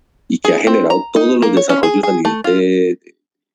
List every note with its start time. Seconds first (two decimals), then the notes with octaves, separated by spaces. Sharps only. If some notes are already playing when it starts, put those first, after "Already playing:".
0.44 G#4
0.67 C4
0.90 A#5
1.16 D#4
1.42 A#3
1.57 C#5
1.69 C#4
1.83 G#4
2.03 G#4
2.25 A3
2.44 F4